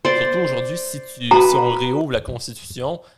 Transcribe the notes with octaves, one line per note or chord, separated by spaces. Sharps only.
C5 D5
F#4 B4 A#5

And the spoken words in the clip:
surtout aujourd'hui, si, tu, si on réouvre la Constitution,